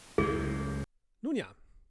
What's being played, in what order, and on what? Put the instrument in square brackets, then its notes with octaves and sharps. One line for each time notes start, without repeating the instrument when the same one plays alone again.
[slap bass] C#2 F#2 A2 [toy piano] G#4